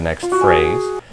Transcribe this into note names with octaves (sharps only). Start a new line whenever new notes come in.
F4
F#4
G#5
G#4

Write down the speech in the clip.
next phrase.